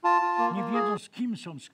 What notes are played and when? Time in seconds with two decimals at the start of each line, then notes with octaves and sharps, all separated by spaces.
0.04 F4 A5
0.22 F4
0.38 A#3
0.56 A#3
0.74 G#4